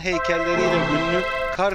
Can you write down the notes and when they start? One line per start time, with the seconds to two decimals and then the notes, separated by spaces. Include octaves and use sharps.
0.12 C5 E5
0.52 C3 E3 A3